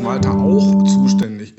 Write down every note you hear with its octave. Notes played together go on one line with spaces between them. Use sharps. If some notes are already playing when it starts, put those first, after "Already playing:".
Already playing: G3
G2
D4